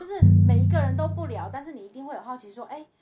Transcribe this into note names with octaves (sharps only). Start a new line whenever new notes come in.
G2 D#3 F#3 A#3